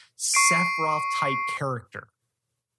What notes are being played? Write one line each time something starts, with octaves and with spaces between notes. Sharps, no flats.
C#6 C7 D7